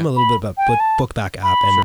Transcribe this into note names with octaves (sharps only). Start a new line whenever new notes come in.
B5
G5
G#5
A5
B5